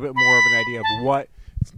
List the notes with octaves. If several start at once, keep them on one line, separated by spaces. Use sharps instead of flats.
B5
A5